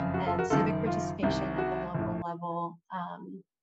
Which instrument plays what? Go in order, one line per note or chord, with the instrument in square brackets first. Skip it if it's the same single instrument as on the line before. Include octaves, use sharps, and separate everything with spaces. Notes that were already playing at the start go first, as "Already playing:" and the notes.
Already playing: [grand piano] F#1 F2 C#3
F#4
F4 A4
F#4 A#4
F#1 F#2 D#3 F4 A4
F4
C2 C3 D#3
F#4
A#1 A2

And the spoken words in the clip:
and civic participation at the local level um,